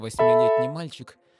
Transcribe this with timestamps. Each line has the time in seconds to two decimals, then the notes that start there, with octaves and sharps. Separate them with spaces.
0.19 A4 E5 B5